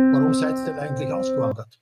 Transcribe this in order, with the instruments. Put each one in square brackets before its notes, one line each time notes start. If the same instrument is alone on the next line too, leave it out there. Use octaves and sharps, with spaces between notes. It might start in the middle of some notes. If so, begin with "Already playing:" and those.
Already playing: [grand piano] C4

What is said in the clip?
Warum seid ihr denn eigentlich ausgewandert?